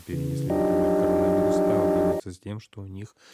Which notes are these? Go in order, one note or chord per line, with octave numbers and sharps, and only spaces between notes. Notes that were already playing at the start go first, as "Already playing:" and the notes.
C#3 E3
F3 F#3 D4 D#4 G4 D#5